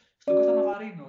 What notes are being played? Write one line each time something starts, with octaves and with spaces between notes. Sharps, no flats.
C#4 F#4 D5